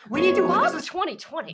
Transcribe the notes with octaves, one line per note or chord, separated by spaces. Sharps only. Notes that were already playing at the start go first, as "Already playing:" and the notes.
F#1 B3 F4 G#4 C#5